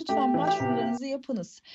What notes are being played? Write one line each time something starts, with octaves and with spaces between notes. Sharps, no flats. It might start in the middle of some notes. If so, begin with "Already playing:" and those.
A3 G4
E3
G4
C3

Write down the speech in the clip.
Lütfen başvurularınızı yapınız.